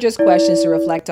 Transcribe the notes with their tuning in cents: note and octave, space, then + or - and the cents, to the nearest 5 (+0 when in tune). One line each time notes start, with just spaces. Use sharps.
E4 +0 D5 -30